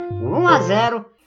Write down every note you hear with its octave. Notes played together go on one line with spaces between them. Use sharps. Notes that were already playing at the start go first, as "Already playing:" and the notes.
Already playing: F4
G2
B2
C3 A4 C5
B2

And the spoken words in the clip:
por 1 a 0,